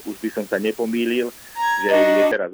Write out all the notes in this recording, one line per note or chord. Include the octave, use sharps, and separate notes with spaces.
A#5 G#6
D4 D#4 F#4 D#5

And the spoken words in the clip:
už by som sa nepomýlil, že je teraz